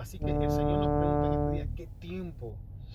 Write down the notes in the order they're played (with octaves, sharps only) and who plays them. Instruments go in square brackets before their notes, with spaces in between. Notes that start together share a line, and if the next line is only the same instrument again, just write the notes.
[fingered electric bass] D#1 [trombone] D3